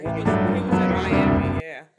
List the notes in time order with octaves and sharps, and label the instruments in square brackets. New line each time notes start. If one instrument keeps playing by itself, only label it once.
[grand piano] A1
G2 F#3 A3 D4
F#2
F#3 B3
E1
D2 C3 G3 D4
F#1